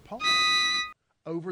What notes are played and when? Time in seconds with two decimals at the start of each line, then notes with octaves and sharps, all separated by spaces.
0.21 D#6 B6